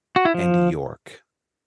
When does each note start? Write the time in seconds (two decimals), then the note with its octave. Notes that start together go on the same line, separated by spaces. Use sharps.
0.16 F#4
0.25 E4
0.34 F3